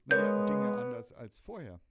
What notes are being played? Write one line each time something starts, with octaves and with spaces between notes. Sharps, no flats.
G#3 B3 A#4 C#5 G6